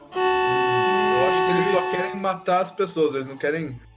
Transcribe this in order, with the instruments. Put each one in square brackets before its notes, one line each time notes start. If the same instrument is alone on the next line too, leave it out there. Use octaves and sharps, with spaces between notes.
[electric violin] F#4 A5